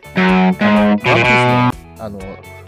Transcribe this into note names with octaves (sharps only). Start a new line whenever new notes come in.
F#2
G#2
B2
A#2
B2